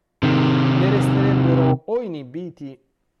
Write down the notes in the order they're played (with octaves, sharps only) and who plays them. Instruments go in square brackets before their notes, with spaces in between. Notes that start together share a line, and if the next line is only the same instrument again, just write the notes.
[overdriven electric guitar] C3 D#3